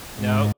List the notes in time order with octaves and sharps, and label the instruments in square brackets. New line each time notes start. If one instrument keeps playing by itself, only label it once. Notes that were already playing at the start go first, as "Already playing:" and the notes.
[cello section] G#2